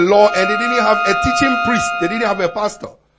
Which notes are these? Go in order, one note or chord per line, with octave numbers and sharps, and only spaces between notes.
F5 D#6